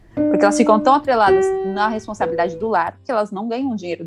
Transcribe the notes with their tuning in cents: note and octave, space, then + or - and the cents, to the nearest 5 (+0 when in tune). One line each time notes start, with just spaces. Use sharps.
D4 +35
G4 -40
B4 +0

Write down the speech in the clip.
Porque elas ficam tão atreladas na responsabilidade do lar que elas não ganham o dinheiro